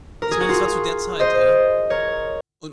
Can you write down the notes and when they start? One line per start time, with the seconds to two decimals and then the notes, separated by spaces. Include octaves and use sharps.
0.22 A#4
0.31 G#4
0.41 F#4
0.49 F4
1.20 C5 D#5
1.90 A#4 C#5